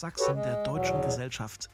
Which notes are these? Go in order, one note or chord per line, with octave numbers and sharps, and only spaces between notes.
F#4 G4 A4 B4 C#5
G#3
E2 B2 F#3